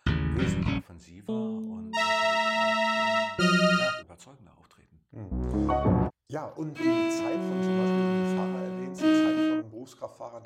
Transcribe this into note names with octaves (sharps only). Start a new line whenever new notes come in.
A1 D#2 C#3
D#1 F#2 E3 G3
F1 A#1 G3 C#4
A3
E5 A#5
F3 F#3 D#5 F6
B1
C#2 G#2
D#5 F#5 C#6
A#1 F#2 B2
E4
F#3
D#4